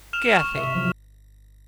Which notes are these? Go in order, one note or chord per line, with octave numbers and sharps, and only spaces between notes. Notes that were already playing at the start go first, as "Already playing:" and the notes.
F6 E7 F7
C#6
C3 E5
F3 F#3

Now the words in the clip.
¿qué hace?